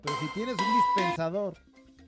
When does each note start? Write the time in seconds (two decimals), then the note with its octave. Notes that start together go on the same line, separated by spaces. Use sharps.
0.07 C6
0.59 B5
0.98 F4